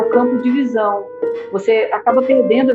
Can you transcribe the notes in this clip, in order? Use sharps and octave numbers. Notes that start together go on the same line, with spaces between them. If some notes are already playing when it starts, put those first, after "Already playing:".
Already playing: A4 A#4
B4
A#4
C5
D5
C5